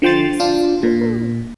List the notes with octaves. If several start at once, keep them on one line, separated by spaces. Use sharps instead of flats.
D3 F3 G5 C6 A6
D4 F4
A#2